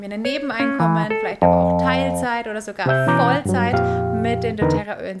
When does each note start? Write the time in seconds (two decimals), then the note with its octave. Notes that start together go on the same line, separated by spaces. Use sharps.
0.25 C#5
0.60 C#4
0.80 E3
1.10 A4
1.42 F2
2.86 C3 C4 E5 G6
3.07 B2 E3 C#4 A#5 D6 G6
3.45 G2 F#3
3.73 F2 A#2 F3 G4 F5
4.61 E2 D3 D#4 A#4 B4 A#5